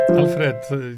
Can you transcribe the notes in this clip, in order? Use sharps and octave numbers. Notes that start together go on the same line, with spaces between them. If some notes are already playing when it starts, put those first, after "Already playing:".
Already playing: C5 E5
F3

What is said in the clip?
Alfred,